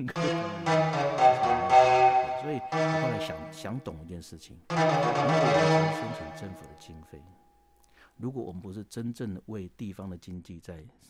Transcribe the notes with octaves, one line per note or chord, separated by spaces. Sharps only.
E3
D#3
C#3
B2
A#2
B2
D#3
E3
D#3
C#3
A#2
C#3
D#3
C#3
D#3